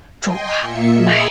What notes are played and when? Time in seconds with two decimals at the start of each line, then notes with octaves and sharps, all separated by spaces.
0.20 D#5 G5 G#5 C6
0.59 A#2 A#3 F4 E5 C#7
0.92 G#4 D#5 E5 A5 G#6